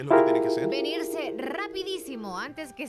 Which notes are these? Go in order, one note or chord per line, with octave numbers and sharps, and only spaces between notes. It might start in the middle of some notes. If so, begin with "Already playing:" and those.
E4 F4 G4 G#4 A#4